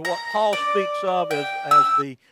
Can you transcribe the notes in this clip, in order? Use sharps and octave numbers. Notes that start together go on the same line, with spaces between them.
A#5
D5
G5
E6